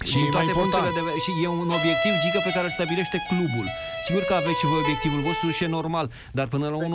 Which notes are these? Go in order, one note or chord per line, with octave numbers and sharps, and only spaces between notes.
B4
E5
F#5
G#5
F#5
E5
C#5
B4
A4
A4